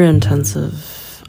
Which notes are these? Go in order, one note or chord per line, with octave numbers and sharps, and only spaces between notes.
G#2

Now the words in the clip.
intensive